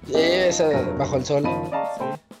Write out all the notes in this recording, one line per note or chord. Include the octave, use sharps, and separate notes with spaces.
B3 C#4 D#4 E4 G4 G#4
F3 D#4
F1 G2 F#3 A#4 C#5 A#6
F#1 D#3 F3 D#5 B5 D#7
D5 D#5 F5 A5 A#5 C#6
A3 C5 G5